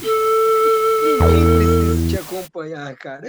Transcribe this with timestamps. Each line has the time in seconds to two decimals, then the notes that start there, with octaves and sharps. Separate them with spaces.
0.04 A4
1.20 E2